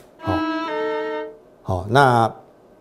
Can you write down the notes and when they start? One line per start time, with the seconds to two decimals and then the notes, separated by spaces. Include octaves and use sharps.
0.22 D#4 E4
0.67 D#4 A4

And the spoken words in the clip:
好，好，那